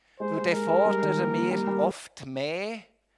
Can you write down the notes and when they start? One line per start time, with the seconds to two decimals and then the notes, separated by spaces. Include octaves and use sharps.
0.20 G#3 C5
0.37 G#3
0.52 G#3 A#4
0.68 G#3
0.85 G3
1.02 D#3
1.18 A#3
1.35 A#3
1.51 G3 A#4
1.67 G3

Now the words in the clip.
Weil dann fordern wir oft mehr,